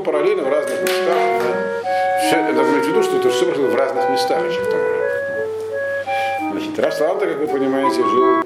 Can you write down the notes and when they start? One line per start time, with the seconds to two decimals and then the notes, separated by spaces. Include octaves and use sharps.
0.09 F#4
0.43 C#5
0.78 F#4
1.15 A#4 F5
1.49 C#5
1.84 C#5 F#5
2.20 D#4
2.54 A#4
2.90 F#4
3.26 B4
3.61 B4
3.95 B4 G5
4.30 B4
4.65 A4
5.00 C#5
5.35 A4
5.71 C#5
6.06 C#5 G5
6.41 D#4
6.77 C#5
7.12 G#4
7.47 G4 F#5
7.82 E4 B5
8.00 C#6
8.18 E4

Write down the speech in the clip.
параллельно в разных местах. Да. Все, надо иметь в виду, что это все росло в разных местах еще к тому же. Значит, Саланта, как вы понимаете, жил